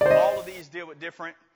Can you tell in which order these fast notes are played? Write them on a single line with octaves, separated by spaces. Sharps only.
D5 C5 D#5